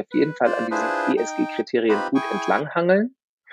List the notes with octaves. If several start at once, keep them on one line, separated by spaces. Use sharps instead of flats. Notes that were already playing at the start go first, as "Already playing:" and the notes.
B4
F4 C5 D5
D4 E4 F4 G#4 B4 C5
D#4 G5
C4 D#4 F4 G4 B4 B5
E4 G#4 G5 G#5 C#6